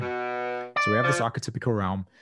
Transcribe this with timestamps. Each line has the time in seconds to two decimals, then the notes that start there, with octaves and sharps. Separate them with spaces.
0.01 B2
0.76 D5
1.04 F3